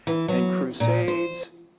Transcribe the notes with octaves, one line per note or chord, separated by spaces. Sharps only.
E3
F#3
A#2
C5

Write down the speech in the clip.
and crusades